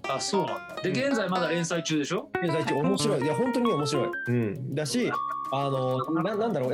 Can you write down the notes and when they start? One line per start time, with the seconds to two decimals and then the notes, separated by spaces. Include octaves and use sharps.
0.04 G4
0.34 D#3
0.48 F4
0.77 D#5
1.11 C#4
1.35 B3
1.72 E5
2.35 F#4
2.49 E4
2.67 A5
2.84 C4
3.00 D3
3.21 A#4
3.46 A#4
3.65 C#6
3.80 A4
3.94 F4
4.13 G6
5.13 C#6 D6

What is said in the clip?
あそうなんだ。でうん。現在まだ連載中でしょ？天才中面白い。いや本当に面白い、うん、だしあのななんだろう。